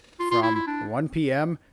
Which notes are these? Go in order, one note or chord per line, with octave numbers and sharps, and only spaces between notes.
F4
F4
E4
E4
D4